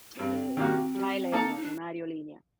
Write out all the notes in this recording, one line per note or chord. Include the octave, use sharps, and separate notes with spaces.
A#3
G2 C4
D#3 G3 A#3 F#4
G3
A#3 D#4 A4
D#4
D4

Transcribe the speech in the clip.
eh, KLM, una aerolínea,